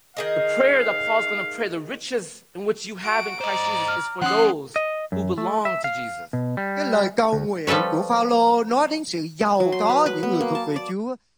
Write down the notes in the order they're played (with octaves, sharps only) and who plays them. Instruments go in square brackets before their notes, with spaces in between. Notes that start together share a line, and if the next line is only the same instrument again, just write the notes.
[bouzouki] D#3 G#4 D#5 [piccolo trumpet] F5
[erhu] F#4 [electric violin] F#5 D7
[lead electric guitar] C5 D#5 [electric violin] D5 [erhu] A#5
[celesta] F6
[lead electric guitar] F3 C#4 [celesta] F#5 D#6 [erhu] C6 [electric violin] F#6 C7
[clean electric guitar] D#5
F#2
A3
E5
F5
B2
G3
D2
[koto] F3 G3 A4 B4 C#5
[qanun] F#3
C6
B4
B4
B3
A#3
A5
D5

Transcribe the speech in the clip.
The prayer that Paul's going to pray, the riches in which you have in Christ Jesus, is for those who belong to Jesus. Cái lời cầu nguyện của Phaolô nói đến sự giàu có những người thuộc về Chúa